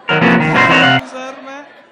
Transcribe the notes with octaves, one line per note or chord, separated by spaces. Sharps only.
D#3 E3 F#3 A#4
C3 E3 F3 A#3 B3 C#4
D#3
G2 B2 C#4 F#4 G4 C5
E3 C4 D#4 F#4 C5 C#5
C3 F5 F#5